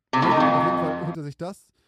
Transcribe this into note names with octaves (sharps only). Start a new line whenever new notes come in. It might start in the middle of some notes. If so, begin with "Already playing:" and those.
C3
A2
D#3
F2